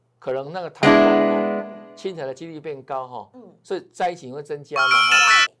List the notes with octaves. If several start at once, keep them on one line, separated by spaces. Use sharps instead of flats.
G#3 B3 D4 E4
C#6 E6 F6
C#6 E6 F6 D7
F6 A6 D#7 E7 F#7
C#6 E6 F#6 A6 B6